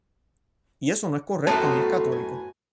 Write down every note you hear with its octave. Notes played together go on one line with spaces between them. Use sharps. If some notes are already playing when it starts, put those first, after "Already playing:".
F#2 A2 B3 F#4 A4 C5 C#5 A5
G#5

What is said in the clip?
Y eso no es correcto ni es católico,